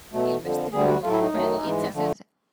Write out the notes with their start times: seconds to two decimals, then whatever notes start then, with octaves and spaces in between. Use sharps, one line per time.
0.13 B2 F#3 A3
0.42 F2 D3 F3
0.72 D2 D3 G3 G#4
0.88 F#4
1.02 A2 F#3 A3 F4
1.12 E4
1.22 D#4
1.32 F#2 D#3 F#3 A3
1.62 G#2 E3 G#3
1.93 D3 F3 A3